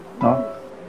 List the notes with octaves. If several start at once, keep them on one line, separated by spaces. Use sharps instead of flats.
C#5 E5 B5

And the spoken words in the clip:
no?